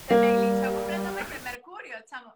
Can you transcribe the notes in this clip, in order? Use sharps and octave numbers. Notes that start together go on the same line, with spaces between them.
G3 A#3